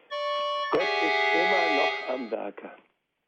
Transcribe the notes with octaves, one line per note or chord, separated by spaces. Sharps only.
D5 C#6
G4 G#4 E5 F#5 G#5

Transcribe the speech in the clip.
Gott ist immer noch am Werke.